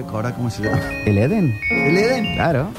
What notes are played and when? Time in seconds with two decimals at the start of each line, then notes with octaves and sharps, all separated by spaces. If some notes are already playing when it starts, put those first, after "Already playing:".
Already playing: F3 C#4
0.64 G#2 D#3 C#4 A#4 A#6
0.91 D#7
1.62 C#7
1.70 C#3 F3 A#3 D#7
2.24 F7